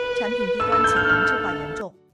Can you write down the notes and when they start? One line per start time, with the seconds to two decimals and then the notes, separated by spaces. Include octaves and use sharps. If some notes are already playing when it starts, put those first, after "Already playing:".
Already playing: B4
0.60 A4 E6
0.72 E6
0.84 G6
0.96 F6
1.09 F6